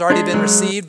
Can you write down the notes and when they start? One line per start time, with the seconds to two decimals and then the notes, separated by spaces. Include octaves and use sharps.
0.10 G#3 D4
0.34 F#3 G#3